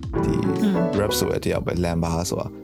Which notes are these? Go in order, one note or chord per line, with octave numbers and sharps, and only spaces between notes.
A2 E3 G3
F#3 C#4 F#4 A4
B3 D4 A4 C#5 E5
B3 F#4 B4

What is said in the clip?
ဒီ rap ဆိုတဲ့တယောက်ပဲလမ်ဘာဆိုတာ